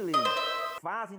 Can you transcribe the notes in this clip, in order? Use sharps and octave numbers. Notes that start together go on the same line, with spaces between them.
D#5
C5
E5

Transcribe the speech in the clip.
lei fazem